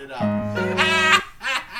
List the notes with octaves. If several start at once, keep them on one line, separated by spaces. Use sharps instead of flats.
G#2 D#5
G#2
F#3